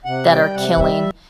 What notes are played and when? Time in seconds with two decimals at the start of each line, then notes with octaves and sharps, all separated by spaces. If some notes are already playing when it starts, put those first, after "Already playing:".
0.05 C3 F#5
0.30 G3 G5
0.54 C3 F#5
0.78 G3 E5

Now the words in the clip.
that are killing,